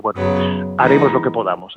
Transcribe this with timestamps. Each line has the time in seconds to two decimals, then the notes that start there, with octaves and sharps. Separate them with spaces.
0.16 F#2 C#3 F#3 B3
0.79 E3 G#3 B3 D#4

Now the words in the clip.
bueno, haremos lo que podamos